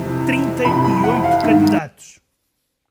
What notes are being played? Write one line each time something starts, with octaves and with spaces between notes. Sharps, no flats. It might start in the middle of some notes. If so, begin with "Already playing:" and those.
Already playing: F2 C3 E3
F2 C3 E3 B5
B5
F#5
F5
G#2 D#3 E5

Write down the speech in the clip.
38 candidatos.